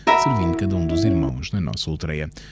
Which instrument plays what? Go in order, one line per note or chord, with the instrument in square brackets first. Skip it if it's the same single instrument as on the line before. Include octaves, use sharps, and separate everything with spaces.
[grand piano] F#4 [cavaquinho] A#4 E5 B5
[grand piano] E4
E4
E4
C#4